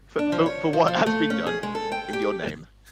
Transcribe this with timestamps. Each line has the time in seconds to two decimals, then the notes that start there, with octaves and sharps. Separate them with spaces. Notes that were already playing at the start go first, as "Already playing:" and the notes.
0.19 D4
0.32 F3
0.46 C#5
0.73 F3
0.88 F3
1.06 A3
1.30 C#4
1.47 G#4
1.63 G#3
1.75 A4
1.92 G5
2.13 G4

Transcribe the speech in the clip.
for, for for what has been done in your name?